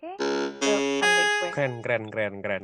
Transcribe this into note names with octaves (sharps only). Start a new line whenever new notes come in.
C#2
C#3
G#4